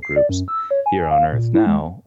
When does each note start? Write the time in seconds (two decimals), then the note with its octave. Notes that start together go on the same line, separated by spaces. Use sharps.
0.02 C7
0.16 D5
0.29 F#2
0.48 E6
0.71 C#5
0.86 G#5
1.11 F5
1.32 A#2
1.54 E4
1.66 G#3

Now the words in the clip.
groups here on Earth now